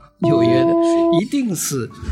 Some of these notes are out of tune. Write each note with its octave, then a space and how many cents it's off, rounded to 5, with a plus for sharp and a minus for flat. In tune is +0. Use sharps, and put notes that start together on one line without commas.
E4 +30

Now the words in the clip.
纽约的，一定是